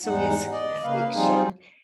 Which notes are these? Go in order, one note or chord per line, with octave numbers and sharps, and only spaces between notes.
E2 G#2 G3 G#3 D#4 F#5
D5 D#5
C#3 A#3 B4 F5
F3 G3 C4 D#4 F4 G#4